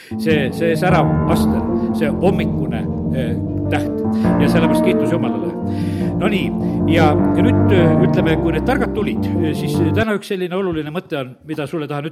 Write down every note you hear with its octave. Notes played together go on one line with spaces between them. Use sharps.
A2
A1
A3
D#3
D#2
F1
A2
A#3
F3
A2
F1
D#3
D#2
F1
A#3
D#3
G2
G1
D4
A3
A2
A#1
A#2
D#4
A3
A#2
A#3
F3
G2
A1
A#1
F3
A2
A#1
G1
F3
G2
G1
A#3
D#3
C3
C2
F4
D4
G3
A2
G2
F3
D3
G2